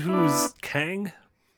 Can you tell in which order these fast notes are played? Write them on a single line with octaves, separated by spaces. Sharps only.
E4 D4 B3